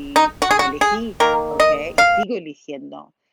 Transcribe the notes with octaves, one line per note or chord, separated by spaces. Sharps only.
D#4
F#4
G#4
F#4
G#4
D#3 A#3 A#4
D#5
F5